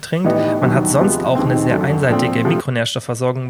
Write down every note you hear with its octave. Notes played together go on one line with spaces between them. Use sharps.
A2 E3 G3 B3 D#4
D#2 D#3 F#3 B3
C3 F3 G#3 B3
D#2 D#3 G#3 C4
F#2 D3 F#3
A#2 F3 A3 C4
C3 F3 A3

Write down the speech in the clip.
trinkt. Man hat sonst auch eine sehr einseitige Mikronährstoffversorgung,